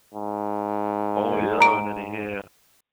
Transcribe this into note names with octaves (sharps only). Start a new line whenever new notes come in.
G#2
A#5 D7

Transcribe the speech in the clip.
Always Hey, an yo. honor to hear